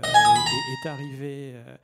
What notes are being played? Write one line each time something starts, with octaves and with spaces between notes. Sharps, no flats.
D#5
G#5
D#6
B5
A#5